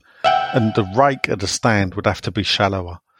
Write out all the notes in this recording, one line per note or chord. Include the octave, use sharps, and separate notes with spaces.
E5 F#5 G5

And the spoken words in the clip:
and the rake of the stand would have to be shallower.